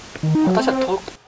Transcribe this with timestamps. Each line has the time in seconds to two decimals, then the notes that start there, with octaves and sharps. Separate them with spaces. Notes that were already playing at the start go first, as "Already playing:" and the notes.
0.23 D#3
0.35 D#4
0.47 F#3
0.59 C4